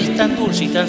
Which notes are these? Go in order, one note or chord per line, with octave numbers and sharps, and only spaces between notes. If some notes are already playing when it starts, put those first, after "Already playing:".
D4
C4
B3
F3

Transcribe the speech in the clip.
es tan dulce y tan